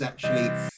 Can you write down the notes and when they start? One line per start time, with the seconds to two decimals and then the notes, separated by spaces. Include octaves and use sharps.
0.23 C3 E3 G3 D#5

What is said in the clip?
actually,